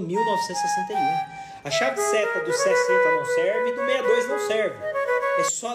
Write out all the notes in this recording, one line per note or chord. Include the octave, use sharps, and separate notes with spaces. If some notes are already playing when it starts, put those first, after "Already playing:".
A#5
G#5
G5
E5
G#4
A#4
B4
C#5
B4
B4
B4
B4
C#5
B4
G#4
D#5
C#5
B4
C#5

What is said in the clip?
1961. A chave de seta do 60 não serve e do 62 não serve. É só